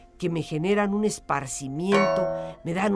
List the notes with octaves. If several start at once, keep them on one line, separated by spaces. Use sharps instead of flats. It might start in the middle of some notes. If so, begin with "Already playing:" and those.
E2 C#5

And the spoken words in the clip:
que me generan un esparcimiento, me dan